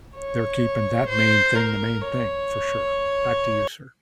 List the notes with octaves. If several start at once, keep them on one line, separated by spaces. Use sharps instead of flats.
C#5
C5
A#4
C#5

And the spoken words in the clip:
They're keeping that main thing the main thing for sure. Back to you, sir.